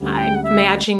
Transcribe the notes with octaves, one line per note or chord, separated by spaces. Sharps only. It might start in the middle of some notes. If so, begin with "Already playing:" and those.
Already playing: D2 D3 G3 C#4
A#5
G5
F#5
E5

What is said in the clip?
I'm imagining